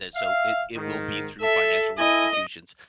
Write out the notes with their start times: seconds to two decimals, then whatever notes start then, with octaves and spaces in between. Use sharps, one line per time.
0.16 E5 F5
0.76 G#2 D#3
1.42 A4 E5
1.99 E4 A4 D#5 G#5